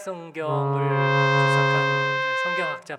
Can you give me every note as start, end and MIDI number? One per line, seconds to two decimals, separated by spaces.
0.43 2.26 49
0.89 2.78 72